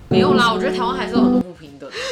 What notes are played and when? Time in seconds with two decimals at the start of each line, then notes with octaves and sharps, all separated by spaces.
0.11 F#3 A3
0.29 F#3 A3
1.15 G3 B3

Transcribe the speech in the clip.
没有啦，我觉得台湾还是有很多不平等。